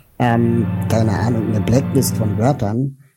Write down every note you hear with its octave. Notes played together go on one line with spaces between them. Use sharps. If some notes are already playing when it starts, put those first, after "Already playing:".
G2 A#2 C#3 F3 G3 A5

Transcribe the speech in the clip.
ähm, keine Ahnung, eine Blacklist von Wörtern,